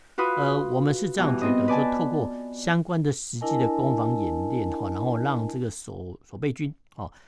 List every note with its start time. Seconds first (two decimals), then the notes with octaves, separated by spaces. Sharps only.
0.18 F4 F#4 B4 B5 D#6
1.18 B2 E3 F#3 G3
1.41 B3 C4 D#5
1.68 B4 D5 G#5 A5
3.41 D4 E4 A#4 D#5 G#5 A5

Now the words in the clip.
呃我们是这样觉得，就透过相关的实际的攻防演练哈，然后让这个守守备军哦